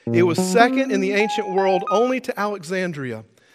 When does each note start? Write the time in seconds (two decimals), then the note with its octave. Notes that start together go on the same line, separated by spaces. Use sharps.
0.07 A#2
0.38 F#3
0.60 C4
1.20 G#5
1.58 G5
1.87 D#6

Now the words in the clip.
it was second in the ancient world only to Alexandria.